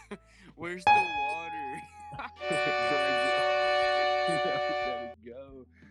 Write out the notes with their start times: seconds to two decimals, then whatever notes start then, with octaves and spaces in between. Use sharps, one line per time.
0.87 G#5
2.41 F#4 D5